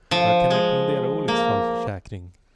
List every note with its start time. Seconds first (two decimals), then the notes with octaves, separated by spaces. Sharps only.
0.11 F3
0.50 G#3
1.28 A#3